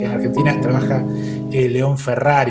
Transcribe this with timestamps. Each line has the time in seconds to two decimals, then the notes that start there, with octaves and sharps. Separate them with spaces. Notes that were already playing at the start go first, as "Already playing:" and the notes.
Already playing: G#3
0.14 C4
0.37 D#3 B5
0.59 C3
0.82 G#3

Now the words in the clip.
En Argentina trabaja eh, León Ferrari.